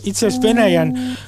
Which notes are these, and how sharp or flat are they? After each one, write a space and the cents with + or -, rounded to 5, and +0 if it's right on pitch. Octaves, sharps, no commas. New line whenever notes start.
B3 +40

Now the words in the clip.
Itse asiassa Venäjän